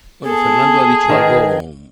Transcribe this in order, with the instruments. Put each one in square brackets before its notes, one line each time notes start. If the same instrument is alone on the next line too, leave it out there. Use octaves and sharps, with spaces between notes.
[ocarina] B3 [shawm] G#4 [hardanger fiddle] A4
[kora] D#3 [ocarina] B4